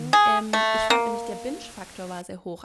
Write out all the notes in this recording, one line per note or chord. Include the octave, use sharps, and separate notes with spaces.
G#4
A3
A#3